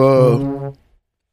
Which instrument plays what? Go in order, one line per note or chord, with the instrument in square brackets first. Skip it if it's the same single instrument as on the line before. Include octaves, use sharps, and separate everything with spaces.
[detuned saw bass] C#3